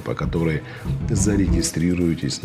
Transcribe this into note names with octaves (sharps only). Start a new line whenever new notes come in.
B2
C3
D3
F#3
F#3
E3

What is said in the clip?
по которой зарегистрируетесь